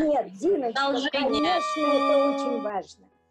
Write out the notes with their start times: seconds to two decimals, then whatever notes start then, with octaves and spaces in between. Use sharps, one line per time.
1.30 D#5 D6
1.88 C#4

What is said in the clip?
Нет, Диночка, конечно, это очень важно.